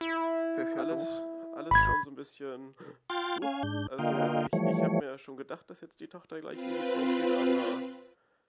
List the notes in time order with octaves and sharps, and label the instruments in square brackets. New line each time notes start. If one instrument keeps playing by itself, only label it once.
[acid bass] E4
[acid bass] G#1 [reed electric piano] B5 G#6
[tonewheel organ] F4 G5 C6 F6 A6
C#4 F5 G#5
G#2 D4 G6
D3 A#3 F4 D#5 F5 G5
E3 F3 G3 A3 C#5
[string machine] C4 F4 B4